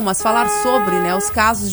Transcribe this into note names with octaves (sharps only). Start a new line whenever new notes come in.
G#4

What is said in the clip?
mas falar sobre né, os casos